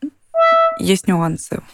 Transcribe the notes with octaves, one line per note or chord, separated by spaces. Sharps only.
E5